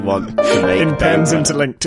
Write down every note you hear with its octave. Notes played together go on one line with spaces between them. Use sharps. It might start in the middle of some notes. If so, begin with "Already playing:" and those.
Already playing: A2
D5
A#4
C5
F5
A2 G3 A#3 D#5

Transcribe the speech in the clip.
want to make In Babe pens Runner. interlinked,